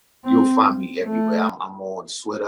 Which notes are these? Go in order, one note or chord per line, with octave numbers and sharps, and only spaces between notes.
C4
A3